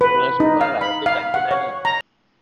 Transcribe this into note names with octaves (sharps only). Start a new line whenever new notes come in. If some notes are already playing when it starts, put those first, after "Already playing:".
B4
D#4
F5
B5
F5
F#5
C#5
A#5